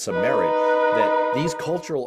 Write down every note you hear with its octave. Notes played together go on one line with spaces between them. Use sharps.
D#4 B4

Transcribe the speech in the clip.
some merit that these cultural